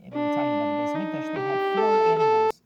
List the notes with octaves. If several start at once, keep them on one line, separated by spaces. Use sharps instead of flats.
D4
D#4
G4
A4
A4